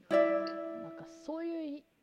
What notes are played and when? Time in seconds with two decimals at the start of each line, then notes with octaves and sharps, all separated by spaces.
0.11 E4 D5 E5